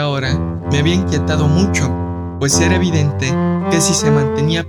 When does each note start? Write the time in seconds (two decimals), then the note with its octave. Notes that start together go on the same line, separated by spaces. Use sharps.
0.23 E2
0.61 F2
2.50 F2
2.88 G2
3.26 F3
3.64 G3
4.01 A3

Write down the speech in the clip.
ahora me había inquietado mucho, pues era evidente que si se mantenía